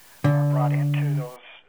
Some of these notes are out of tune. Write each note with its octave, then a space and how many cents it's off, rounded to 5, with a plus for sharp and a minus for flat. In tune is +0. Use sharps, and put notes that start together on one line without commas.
D3 -25